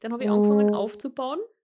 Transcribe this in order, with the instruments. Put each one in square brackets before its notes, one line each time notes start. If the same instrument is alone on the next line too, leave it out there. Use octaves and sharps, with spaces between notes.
[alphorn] G#3